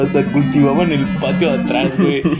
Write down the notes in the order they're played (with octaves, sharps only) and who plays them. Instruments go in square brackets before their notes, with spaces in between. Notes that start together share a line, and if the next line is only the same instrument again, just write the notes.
[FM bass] F#3
G3
A3
C4
A#3
G3
G3
F#3
D#3
F#3
A#3
D4